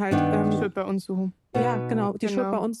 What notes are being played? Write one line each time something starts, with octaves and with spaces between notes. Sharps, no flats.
G2 D#3 B3 D4
B2 B3 D#4 B4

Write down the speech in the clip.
halt ähm, die Schuld bei uns suchen. Ja, genau, die genau. Schuld bei uns